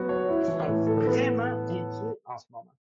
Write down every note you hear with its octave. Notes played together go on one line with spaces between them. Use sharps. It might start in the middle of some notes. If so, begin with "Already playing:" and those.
Already playing: F#3 B3 F#4
C#5
E4
E3
A2
A4
B3